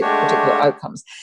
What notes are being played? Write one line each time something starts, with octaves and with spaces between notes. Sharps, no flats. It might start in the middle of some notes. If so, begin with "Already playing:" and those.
G#3 A3 D4 F#4 G4 C#5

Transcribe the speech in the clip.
particular outcomes.